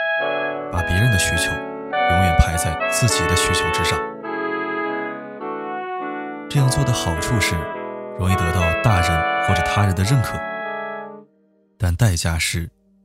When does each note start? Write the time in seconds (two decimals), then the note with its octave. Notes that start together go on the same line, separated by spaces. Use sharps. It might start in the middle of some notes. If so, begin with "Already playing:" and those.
Already playing: E5 G#5
0.18 D3 F#3 B3 D4
0.75 E3 G#3 B3 E5 G#5
1.34 D3 F#3 A3 C#4
1.92 C#3 F#3 B3 D5 F#5
2.50 C#3 F#3 B3 D4 D5 F#5
2.78 C#5 E5
3.07 C#3 G#3 D4 F#4 A4
3.66 C#3 E3 A3 C#4
4.23 C#3 F#3 A3 E4 G#4
4.82 C#3 G#3 B3
5.39 E3 A3 D4 F#4
5.98 E3 A3 D4
6.55 D3 F#3 B3 D4 E4
7.14 A2 E3 G#3 B3 D4
7.71 B2 G#3 D4
8.29 A2 E3 G#3 F#4
8.58 C#5 E5
8.87 A2 E3 G#3 C#4 D5 F#5
9.46 C#3 G#3 D4
10.03 D3 F#3 A3 C#4 E5 G#5
10.62 D3 G#3 D4